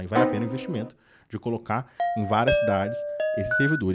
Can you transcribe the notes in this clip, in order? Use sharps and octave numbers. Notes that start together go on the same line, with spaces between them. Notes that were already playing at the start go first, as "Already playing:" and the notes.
B3 C4 D#4
F5
D5
D#5
F#6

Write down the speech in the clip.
Aí vale a pena o investimento de colocar em várias cidades esse servidor.